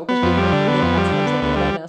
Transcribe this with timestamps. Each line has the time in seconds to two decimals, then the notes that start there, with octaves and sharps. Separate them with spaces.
0.09 B3
0.23 F2
0.37 G3
0.52 D3
0.68 B3
0.82 F2
0.98 G3
1.12 D3
1.26 B3
1.42 D2
1.56 G3